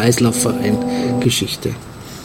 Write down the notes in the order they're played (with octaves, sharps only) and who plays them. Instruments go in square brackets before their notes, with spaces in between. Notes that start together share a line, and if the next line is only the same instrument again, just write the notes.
[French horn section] C3 D#3 G3 B3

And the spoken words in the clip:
Eislaufverein-Geschichte.